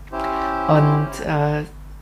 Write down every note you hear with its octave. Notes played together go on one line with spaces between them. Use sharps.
C#4 E4 G4 C5